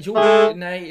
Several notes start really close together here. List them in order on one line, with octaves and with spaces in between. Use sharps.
A3 G#4 G#3 A4